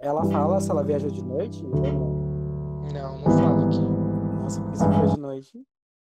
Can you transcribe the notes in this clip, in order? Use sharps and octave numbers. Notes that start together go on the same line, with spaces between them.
G2 E3 G3
D2 D3 F#3
G#1 G#2 E3 G3 B3
A1 G2 E3 G#3